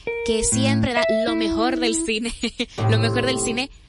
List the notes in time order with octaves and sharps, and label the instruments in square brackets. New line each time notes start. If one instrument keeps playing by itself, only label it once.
[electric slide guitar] A#4
A2
E5
E4
[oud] D#2 A2 C3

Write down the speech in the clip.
que siempre da lo mejor del cine, lo mejor del cine.